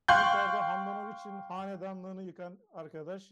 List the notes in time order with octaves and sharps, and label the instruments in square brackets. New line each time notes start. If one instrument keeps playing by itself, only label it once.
[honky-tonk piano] F5 G5 C6 C#6 F#6 G6